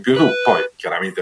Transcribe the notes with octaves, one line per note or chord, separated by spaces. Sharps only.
B4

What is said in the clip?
più tu. Poi, chiaramente,